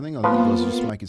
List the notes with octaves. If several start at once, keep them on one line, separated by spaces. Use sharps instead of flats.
F3 A#3 B3 F4 B4